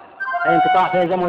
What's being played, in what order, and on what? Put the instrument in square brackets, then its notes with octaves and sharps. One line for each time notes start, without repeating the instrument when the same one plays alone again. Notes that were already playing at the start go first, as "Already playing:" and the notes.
[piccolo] G6
C6
F5
F6
F#5